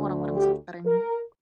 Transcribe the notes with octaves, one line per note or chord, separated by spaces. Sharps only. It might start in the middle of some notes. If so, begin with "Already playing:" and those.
Already playing: D2 D3
G4
A#4